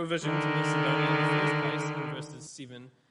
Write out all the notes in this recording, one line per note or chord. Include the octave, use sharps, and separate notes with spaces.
D3 D#3